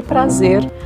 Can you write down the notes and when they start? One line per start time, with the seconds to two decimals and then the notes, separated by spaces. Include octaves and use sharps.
0.10 C2
0.28 C3
0.44 C3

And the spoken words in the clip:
prazer,